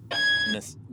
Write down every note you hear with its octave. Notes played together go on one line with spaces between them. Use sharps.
G#6